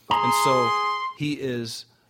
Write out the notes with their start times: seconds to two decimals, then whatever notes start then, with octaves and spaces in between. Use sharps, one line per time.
0.11 G#4 A#5 C6